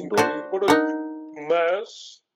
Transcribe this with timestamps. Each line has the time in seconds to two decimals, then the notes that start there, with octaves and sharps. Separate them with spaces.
0.17 D4 F#4 C5 D5
0.68 D4 D#4 A#4 D#5 F#5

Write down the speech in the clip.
um bocadinho de barulho. Mas,